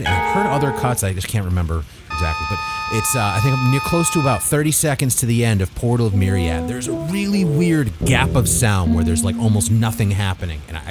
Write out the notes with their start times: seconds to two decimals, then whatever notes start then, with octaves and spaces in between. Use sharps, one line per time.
0.06 A3 G#4 A#4 F#5 G#5
2.10 A5 D#6
6.13 B3
6.86 E4
7.30 A2
8.01 A#1 E2 B2
8.86 A#3